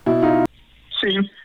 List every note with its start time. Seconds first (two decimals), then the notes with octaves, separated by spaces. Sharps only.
0.06 B2 E4
0.22 D#4 F4